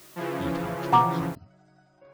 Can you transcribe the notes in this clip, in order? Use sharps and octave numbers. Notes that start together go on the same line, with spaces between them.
C#3 E3 F3
F#5 A#5 D6